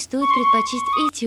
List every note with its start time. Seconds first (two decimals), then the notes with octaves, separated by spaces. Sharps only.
0.21 C#6
0.31 C6
0.39 C#6
0.86 C#6
0.93 D#6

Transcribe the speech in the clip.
стоит предпочесть эти